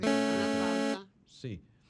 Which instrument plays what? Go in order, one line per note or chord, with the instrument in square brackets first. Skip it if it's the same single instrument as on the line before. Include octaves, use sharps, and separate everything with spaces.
[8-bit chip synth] A3 C#4